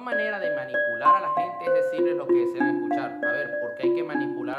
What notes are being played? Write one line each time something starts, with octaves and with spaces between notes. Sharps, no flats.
D5
D5
D5
C6
F5
C5
F4
F4
D4
F5
D5
D5
F4
D4